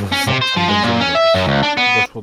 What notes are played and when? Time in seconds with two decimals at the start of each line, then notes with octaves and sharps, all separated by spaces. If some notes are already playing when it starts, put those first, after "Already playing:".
0.12 C#4
0.28 C3
0.42 C5
0.56 F3
0.69 G#3
0.83 A#2
1.01 C#4
1.15 E5
1.34 F#2
1.48 C#2
1.63 D4
1.77 B3